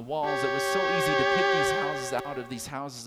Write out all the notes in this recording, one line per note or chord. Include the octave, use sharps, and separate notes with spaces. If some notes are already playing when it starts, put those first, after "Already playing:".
G4 C#5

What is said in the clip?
walls. It was so easy to pick these houses out of these houses